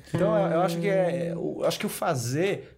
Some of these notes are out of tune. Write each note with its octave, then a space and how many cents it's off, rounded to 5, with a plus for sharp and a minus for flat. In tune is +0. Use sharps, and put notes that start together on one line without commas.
E3 +40